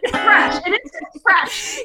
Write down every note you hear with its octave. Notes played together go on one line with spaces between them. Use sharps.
C4 D4 G#4 E5 F#5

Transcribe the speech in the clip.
It's fresh. It is fresh.